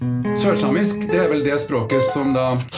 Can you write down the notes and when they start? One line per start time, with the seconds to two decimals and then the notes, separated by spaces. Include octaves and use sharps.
0.01 B2
0.25 G#3
1.09 A4
1.91 C5
2.08 F#5